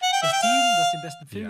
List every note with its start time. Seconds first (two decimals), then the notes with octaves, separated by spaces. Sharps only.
0.02 F#5
0.12 G5
0.22 E5
0.32 G5
0.42 F5